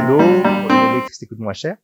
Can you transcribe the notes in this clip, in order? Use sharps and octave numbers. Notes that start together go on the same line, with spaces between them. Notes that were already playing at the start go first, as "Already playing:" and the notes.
Already playing: C3
G3
G3
C4